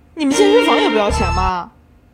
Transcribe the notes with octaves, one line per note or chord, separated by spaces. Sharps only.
D4 A#4 C5
D1 A5 E6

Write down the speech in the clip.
你们健身房也不要钱吗？